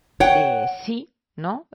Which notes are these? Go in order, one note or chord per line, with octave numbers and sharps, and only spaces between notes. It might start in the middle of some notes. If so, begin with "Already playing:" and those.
C#5 F#5 G5